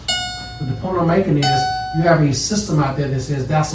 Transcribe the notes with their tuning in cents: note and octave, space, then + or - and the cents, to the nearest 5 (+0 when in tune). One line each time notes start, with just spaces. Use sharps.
F#5 -30
F#5 +20